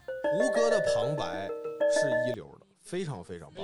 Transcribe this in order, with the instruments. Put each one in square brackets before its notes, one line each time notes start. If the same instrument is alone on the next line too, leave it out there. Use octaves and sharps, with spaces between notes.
[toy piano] C5
D#4 D5
G4 D#5
D#4 D5 F5
C5 D#5
A#4 D5
A#4
D#4
D#4
A#4
A#4
D#4 D5
D#4 D#5
D#4 D#5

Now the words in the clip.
胡歌的旁白是一流的，非常非常棒。